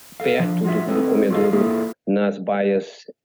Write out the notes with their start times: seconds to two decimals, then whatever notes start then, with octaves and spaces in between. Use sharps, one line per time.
0.20 A4 F5
0.39 F3 D4
0.64 F4 F#4 G#4 E5
0.88 C4 A4 B4 C#5
1.30 F4 F#4 A4 C#5 D#5 F5
1.52 A#3 E4 F4 G#4 A4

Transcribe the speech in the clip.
perto do, do comedouro nas baias